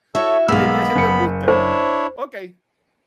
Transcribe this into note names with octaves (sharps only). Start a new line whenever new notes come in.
E4 F#4 A4 C#5 E5
B1 G#3 A#3 B3 F5 B5 E6
F#1 C#7
D4 E4 C5 C#5